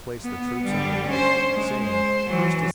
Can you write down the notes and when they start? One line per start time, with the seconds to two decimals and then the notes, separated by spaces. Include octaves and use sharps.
0.23 B3
0.63 D3 G3
1.07 C#4 C5
1.56 G#3
1.84 C5
2.26 E3 F#3